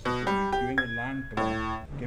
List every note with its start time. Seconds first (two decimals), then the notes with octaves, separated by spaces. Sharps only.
0.05 B2
0.27 G3
0.52 G4
0.78 G#6
1.37 A2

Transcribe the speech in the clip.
se convirtió en el ancla que